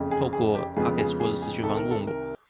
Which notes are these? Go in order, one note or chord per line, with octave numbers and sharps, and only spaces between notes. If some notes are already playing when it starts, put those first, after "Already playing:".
Already playing: F#1 F2 C#3
G#4
G#4
G4
F2 C#3 F3 G#3 B3 G#4
G#4
G#4
G#4
C2 C3 D#3 A4
A#4
A4
A#4